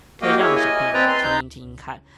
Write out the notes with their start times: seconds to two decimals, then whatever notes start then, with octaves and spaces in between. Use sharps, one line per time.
0.22 A#3 F#4 G4 D#5 F5 G5
0.39 E4 G#4 C#5
0.56 D#5 G#5
0.94 C4 B4 D5 G5 A#5
1.08 C6
1.23 D#4 G6